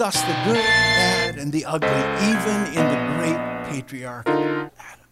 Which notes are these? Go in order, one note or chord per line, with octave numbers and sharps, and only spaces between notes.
B2 D#4 G5
A#1 A#4 E5 A5 A6 C7
C#2 A4 C5 D#5 B6
C2 G#6
A#1 B3 D#5
D3 D#4 F4 A#4